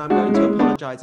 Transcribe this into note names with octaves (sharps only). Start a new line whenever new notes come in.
G#3 D4 F#4
G#3
C#4 E4
G#3
B3 D4